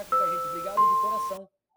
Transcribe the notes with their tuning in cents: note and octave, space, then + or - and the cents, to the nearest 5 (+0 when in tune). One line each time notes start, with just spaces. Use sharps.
C5 -30 E6 +0
A#4 -45 C6 +10